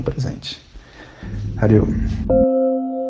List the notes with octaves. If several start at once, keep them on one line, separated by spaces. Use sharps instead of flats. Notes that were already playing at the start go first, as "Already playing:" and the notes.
G#1
D3
G1 D2
D#2 C#3
F#1 G#2
D#2 A3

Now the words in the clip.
Presente. Hariom.